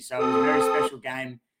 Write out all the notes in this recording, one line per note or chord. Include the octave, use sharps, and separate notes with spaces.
C4 A4 D#6